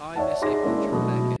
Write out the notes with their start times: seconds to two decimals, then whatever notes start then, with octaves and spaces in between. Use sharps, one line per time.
0.16 C#5 D5 E5 F#5 A5
0.42 D#4 G#4 C6 D6 A#6
0.63 G#3 A#3 C#4 D4 E4
0.92 B2 F#3 A3